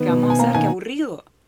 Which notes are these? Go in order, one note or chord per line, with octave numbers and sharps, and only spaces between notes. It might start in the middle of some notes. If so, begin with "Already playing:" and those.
Already playing: D#3 B3
B2
B2
G#5
A#3 A#5
D#3 G#5